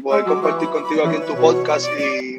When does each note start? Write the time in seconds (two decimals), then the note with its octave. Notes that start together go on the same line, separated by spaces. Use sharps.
0.11 G#3 E6
0.26 F#3 D6
0.42 E3 C#6
0.58 B5
0.74 D6
0.84 B5
0.94 D5
1.04 E3 C#5
1.21 B4
1.35 B2 C#5
1.52 C#5
1.67 C#5
1.82 D5
1.98 D5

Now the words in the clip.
poder compartir contigo aquí en tu podcast y